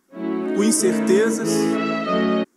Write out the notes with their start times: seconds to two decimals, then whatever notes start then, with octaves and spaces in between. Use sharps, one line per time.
0.14 F#3 A3 C#4 E4
0.46 D#4
0.78 D#3 A3 C#4 E4
1.42 E3 A3 C#4 G#4
1.73 E5
2.05 F#3 A3 C#4 D#5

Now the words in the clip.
com incertezas,